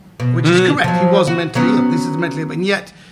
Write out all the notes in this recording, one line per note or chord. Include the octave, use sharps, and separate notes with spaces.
B2
F3 F#3
F#4
F#3 B3 C#4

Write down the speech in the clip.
which is hmm. correct. He was mentally ill. This is mentally ill, and yet